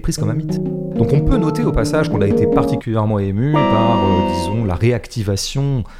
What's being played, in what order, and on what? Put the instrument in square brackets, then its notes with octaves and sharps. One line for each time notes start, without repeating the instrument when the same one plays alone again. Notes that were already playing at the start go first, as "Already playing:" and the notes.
[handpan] D#3
F#3
C4
A#3
D#3
A4
D3
D4
E3
G#3
A#3
C#4
[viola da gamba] F#3 B3 C5 [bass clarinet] G3 [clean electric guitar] E4 D5 [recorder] A#5